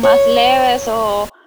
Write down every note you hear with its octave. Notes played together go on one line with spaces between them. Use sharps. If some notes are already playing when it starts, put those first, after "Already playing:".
C#5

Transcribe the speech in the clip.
más leves o,